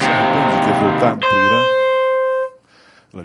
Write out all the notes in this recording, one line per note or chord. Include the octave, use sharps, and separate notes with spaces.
D#2 C3
C5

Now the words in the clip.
se arrepende de ter voltado para o Irã? Ela